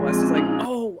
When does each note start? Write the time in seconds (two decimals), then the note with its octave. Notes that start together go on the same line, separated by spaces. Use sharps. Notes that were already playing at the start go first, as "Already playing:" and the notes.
Already playing: A#1 A#2 G#3
0.09 C4
0.23 C#4
0.37 D#4